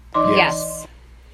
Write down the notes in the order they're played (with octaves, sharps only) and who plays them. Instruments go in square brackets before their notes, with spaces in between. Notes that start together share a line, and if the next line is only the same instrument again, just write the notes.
[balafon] E3 D#4 D5 D#5 C6 D6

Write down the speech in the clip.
Yes. Yes.